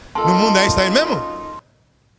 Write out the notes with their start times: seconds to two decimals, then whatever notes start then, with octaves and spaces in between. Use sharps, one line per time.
0.15 F#2 A#3 D#4 F4 A4 A5 C6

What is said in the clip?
No mundo é isso aí mesmo?